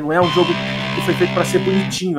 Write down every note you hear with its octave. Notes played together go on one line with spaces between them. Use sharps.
C2 C6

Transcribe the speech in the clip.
Não é um jogo que foi feito para ser bonitinho.